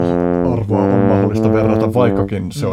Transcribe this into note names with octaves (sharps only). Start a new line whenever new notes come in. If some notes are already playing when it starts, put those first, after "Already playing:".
Already playing: F2
G2
A2
G2